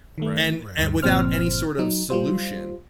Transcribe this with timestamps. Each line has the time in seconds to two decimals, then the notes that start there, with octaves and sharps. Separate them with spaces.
0.18 D#3 A3
0.78 D2 G2
1.02 G1 A#2 F3 C4 C5 F6
1.79 F#3 D#4
2.10 G3 F4 C5